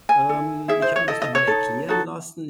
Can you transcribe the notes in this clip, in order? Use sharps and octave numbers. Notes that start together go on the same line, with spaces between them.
G#5
E4 A4
E4 G#4 E5
C5
C#5
E4 A4 D#5
D#5
C#5
D#4 A4
D#4 F#4 A4